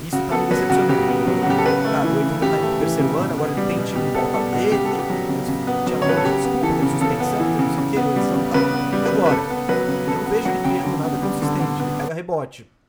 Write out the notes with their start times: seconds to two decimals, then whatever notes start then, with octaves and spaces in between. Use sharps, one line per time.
0.13 C#3 F#4
0.31 B3 A4
0.51 F#3 B4
0.70 C#3 F#4
0.89 C#3 G4
1.08 B3
1.27 F#3
1.43 F#4
1.46 C#3 G4
1.58 A4
1.66 C#3 B4
1.85 A3
2.04 E3
2.24 C#3
2.42 C#3 G4
2.61 A3
2.81 E3
2.99 C#3
3.19 B2
3.38 B3
3.57 G3
3.76 B2
3.95 B2 G4
4.14 B3 A4
4.33 G3 A4
4.53 B2 F#4
4.72 C#3 G4
4.85 A4
4.91 B3
4.99 G4
5.10 F#3
5.29 C#3
5.48 C#3
5.67 B3
5.87 F#3
6.02 C#5
6.06 C#3 B4
6.17 A4
6.25 C#3 G4
6.44 B3
6.63 E3 A4
6.82 C#3
7.01 C#3 A4
7.20 B3
7.39 E3
7.59 C#3
7.78 C#3
7.97 B3
8.16 G3
8.35 C#3
8.54 C#3 B4
8.73 B3
8.92 G3
9.06 B4
9.12 C#3
9.26 B4
9.31 C#3 A4
9.50 B3
9.69 F#3 B4
9.88 C#3
10.07 C#3 A4
10.26 B3
10.45 F#3 F#5
10.64 C#3 G5
10.84 D3
11.03 B3
11.22 G3
11.42 D3
11.61 D3
11.80 B3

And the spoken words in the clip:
Isso tá me decepcionando. Eu, cara, o Aiton já tá indo pro terceiro ano, agora ele tem time em volta dele. Antes tinha um monte de desculpa, teve suspensão, teve não sei o que, lesão e tal. E agora? Eu não vejo ele criando nada consistente. Ele pega rebote.